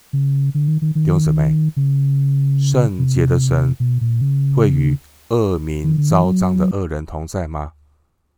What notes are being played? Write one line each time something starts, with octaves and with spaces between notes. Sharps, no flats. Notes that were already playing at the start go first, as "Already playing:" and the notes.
C#3
D3
D#3
D#3
D#3
C#3
C3
B2
A#2
C#3
D#3
D3
E3
F#3